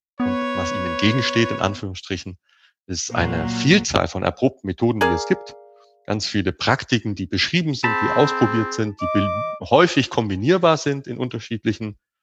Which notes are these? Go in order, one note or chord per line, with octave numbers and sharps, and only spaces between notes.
B3 B4 C#5
A#2 F#3 A#3
G#4 A#4 D5 F5
C4 G#4 A5 B5
D#5 D6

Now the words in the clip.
und was ihm entgegensteht, in Anführungsstrichen, ist eine Vielzahl von erprobten Methoden, die es gibt ganz viele Praktiken, die beschrieben sind, die ausprobiert sind, die häufig kombinierbar sind in unterschiedlichen